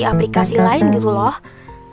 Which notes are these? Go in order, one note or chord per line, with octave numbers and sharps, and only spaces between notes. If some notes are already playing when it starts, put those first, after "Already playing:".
Already playing: A2
E3
A1 F#3
F#3
A2 G#3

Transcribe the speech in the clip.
aplikasi lain gitu loh.